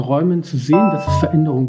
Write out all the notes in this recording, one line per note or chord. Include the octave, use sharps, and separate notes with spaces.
D5 G5 B5 E6 E7
F2 C#3 D#5 B5
F5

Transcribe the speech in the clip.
Räumen zu sehen, dass es Veränderung